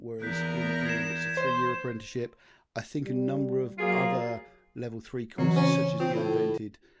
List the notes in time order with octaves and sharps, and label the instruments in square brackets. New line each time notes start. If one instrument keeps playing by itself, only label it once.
[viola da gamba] E2 B3 A#4 [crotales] F#6 G6 B6
[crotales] G#6 C7 E7
[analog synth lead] C5
[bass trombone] G3
[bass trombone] F#3 [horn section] A#3 F4 G#4
[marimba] C#3 E3 C4 [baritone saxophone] F#3
[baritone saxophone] C#4 [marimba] C5
[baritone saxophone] C4 [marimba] F4
[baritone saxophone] A2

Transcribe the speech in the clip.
whereas in England it's a three year apprenticeship. I think a number of other level three courses, such as the Unvented